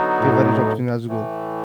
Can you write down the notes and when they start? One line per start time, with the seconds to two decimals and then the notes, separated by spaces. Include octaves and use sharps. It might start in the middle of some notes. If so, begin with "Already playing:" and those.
Already playing: D3 F#3 B3 D#4 F#4
0.21 A2
1.08 A2 E3 A3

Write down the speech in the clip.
teve várias oportunidades de gol.